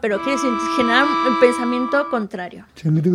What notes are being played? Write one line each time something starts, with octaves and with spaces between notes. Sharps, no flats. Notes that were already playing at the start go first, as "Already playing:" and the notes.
E4 D6